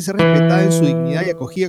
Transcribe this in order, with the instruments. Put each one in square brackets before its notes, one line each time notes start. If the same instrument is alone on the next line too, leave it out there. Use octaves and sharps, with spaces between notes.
[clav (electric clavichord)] E3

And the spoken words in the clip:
ser respetada en su dignidad y acogida